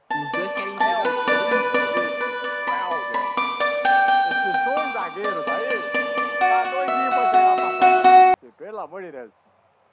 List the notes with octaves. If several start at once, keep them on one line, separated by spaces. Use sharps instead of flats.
A5
D5
D6
A5
B4
D5
B4
D5
D5
B4
D5
B5
D5
B5
D6
D5
G5
G5
G5
G5
D6
D6
D5
D5
D5
D5
D5
F#4
F#4
E5
F#4
F#4
E5
F#4
F#4